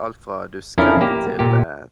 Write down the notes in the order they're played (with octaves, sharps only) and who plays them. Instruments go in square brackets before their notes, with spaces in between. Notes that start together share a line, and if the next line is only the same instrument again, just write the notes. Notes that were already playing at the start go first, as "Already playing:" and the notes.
[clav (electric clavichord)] F2 C#4 D4 E4 A#4 F5
A#3 G4
A#2 G4